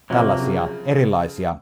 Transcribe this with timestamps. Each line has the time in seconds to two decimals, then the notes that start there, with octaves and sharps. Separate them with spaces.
0.10 C3 F3 F#3 A#3
0.39 C#3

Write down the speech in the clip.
tällaisia erilaisia